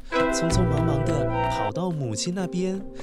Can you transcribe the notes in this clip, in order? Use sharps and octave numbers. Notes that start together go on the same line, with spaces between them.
C4 E4 B4 C5 E5
A#1 E3 G4
G5 A#5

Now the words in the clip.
匆匆忙忙的跑到母亲那边，